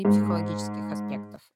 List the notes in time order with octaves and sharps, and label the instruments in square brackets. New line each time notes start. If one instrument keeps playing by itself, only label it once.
[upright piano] G#2